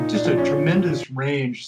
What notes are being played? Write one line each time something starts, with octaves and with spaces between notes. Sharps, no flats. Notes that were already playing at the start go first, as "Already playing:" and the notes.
Already playing: A#2 D#4
D4
F3
C#4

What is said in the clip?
just a tremendous range.